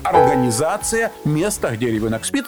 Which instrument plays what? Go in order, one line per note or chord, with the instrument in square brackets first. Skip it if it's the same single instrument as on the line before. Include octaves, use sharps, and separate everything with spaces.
[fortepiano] A4 B4 G5 G#5